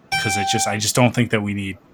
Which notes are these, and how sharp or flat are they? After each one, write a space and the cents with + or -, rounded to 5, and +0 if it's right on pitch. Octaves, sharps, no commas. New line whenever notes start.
G5 -10